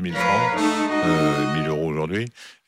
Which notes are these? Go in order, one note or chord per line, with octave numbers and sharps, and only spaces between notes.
F3 A#4 B4 C#5 F5 A#5
G#3 A3 D#4
F#4 D#5